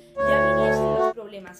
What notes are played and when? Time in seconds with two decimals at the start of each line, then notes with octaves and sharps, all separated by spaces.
0.17 D2 C#5
0.58 A3
0.97 F#4